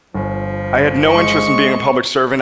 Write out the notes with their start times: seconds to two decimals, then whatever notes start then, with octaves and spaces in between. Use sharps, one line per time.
0.15 G1 F3
1.11 G#3 C#6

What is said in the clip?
I had no interest in being a public servant.